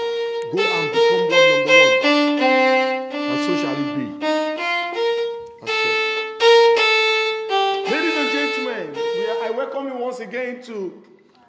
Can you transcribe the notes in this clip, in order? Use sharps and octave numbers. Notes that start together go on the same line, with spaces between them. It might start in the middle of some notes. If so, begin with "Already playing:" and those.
Already playing: A#4
A4
A#4
C5
C5
D4
C4
D4
D#4
F4
A#4
A4
A#4
A4
G4
A4
A#4